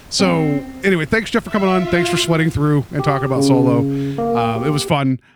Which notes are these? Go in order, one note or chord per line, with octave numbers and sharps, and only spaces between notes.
C4
E5
F4
G4
C#3
A#3
G4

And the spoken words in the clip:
So anyway, thanks Jeff for coming on. Thanks for sweating through and talking about Solo. Um, it was fun.